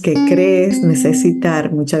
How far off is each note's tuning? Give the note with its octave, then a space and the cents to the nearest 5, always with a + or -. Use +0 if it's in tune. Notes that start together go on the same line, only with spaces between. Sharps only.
C#4 +35
C4 -25